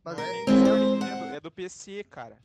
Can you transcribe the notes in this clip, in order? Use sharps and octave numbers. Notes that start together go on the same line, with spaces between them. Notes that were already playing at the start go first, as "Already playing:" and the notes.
A#4
E3 G#3 C4
C5
F#5